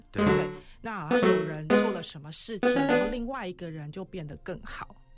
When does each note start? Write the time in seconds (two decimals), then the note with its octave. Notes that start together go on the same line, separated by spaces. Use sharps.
0.18 G#3
0.26 D3 F#3
1.11 B3
1.23 F#3 A3
1.70 G#3 B3
2.63 B3
2.76 C#4
2.89 B3 D4